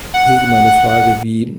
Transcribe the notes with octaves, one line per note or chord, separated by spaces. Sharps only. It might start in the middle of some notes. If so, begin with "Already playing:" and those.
F#5